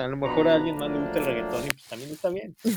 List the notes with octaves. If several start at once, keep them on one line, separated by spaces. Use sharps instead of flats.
B2 F3 D4 B4 A#5
F3 F#3 A3 A#3 D4